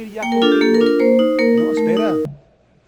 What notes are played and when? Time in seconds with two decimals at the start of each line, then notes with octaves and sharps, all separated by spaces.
0.22 A#3 G5
0.32 A#4
0.42 D4 F4 A4
0.52 G4
0.61 A#3 A4
0.74 A#4
0.81 D4 F4
0.86 A#4
1.00 A#3 C5
1.19 D#4
1.39 A#3 A#4
1.58 D#4
1.77 A3
1.97 D#4